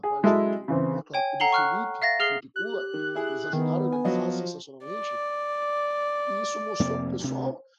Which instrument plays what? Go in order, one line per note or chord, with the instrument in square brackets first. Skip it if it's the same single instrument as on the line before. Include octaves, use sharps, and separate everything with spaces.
[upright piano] G#4
F#3 G#3 E4 A4 D#5 E5
C#3 E3 C4
[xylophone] C#5 G5 G#5
A4 F#5 A#5 C7 F#7 G7
C#6 F6 F#6
E5 F5 A6 A#6
G#4 F6 C7 G7
[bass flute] G4 [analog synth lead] F#6
[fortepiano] D#3
E4 G#4
[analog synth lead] D#3 [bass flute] B3
[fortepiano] G#5
[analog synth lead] F3 [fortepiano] F#3 D#5
[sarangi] D5
[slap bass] F2 C3 A#3
D2 C3